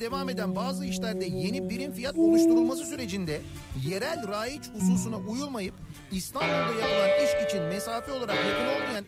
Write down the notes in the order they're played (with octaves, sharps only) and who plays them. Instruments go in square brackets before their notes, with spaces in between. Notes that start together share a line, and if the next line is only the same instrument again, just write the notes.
[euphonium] F#3
E4
[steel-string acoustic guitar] F#4
B3
F5
B3
F#3
B2
B4
[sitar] E2 E3 G4
A3 C4 D5
G#2 B2 D3